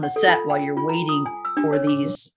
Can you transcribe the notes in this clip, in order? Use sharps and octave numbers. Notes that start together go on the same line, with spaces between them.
F#5
A4
F4
G5
F4
A#5
D#6
G#5
E6
D4
C#5
D6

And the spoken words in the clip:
the set while you're waiting for these,